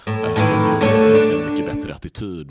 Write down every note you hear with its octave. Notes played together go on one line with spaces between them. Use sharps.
A2
A2 D#3 E3
D3 A3 C#5
D4